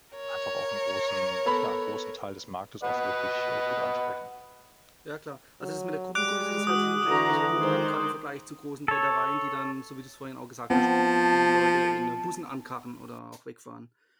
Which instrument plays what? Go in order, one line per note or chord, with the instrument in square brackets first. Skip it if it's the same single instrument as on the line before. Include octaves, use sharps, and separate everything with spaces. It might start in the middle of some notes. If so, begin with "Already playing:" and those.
[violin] A#4 C#5
[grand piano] B3 A4 B5
[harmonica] B4 D#5 F#5
[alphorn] F#3
[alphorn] G3 [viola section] G#3 [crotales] D6 F#6 D7
[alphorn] F#4 [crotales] D#6
[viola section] D3 F#4 A#5 [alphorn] E3
[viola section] D#3 G#3 C5
[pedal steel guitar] A4 C#5
[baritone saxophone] F3 [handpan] B3 C4 [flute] A5